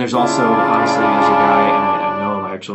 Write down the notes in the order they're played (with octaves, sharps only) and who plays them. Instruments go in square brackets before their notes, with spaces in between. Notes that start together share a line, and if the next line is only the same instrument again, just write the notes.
[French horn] C#3 [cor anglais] D4 [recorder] E4 [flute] F4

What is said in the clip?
there's also honestly, there's a guy, and I, I know him. I actually